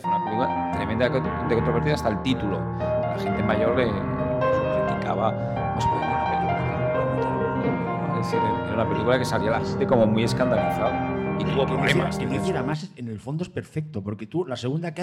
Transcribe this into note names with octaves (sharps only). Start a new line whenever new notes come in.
F3 A#5
F3
G5
F2
G5
F2
D#2 F5
D#2
D#3
D#2
D#3
D#2
D#2
D#2
F3
A#2
F3
A#2
D#2 D#5
D#2
F5
G3
F5
D#2
F2 D#5
G1
G1
C3
D#2 D#5
F1
C5
D#3
D#5
G3
A#2 F5
A#2
A#2
C2
D#2 G5
D#2
A#5
D#3
G5
D#2
F3 G5
F1
F5
F1
D#5
F1
C2 C5
C3
A#4
G3
A#4
C3
C4
F3 A#3
A#2
F4
F3
F4
A#2
F2 A#4
F2
F2
D#3
D#3
G1
F2
G3
A#2
A#2
C2
C2
F3 D#5
F2 G5
F5
F2
G5
C3
G3
D#3
D#2
D#3
G3 F5
D#2
G3
D#3
G3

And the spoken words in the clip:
Fue una película tremendamente controvertida hasta el título. La gente mayor le incluso criticaba cómo se puede llamar una película, quién puede matar a un niño. ¿no? Es decir, era una película que salía la gente como muy escandalizada y tuvo que no problemas. hiciera- que no hiciera más, en el fondo es perfecto, porque tú la segunda que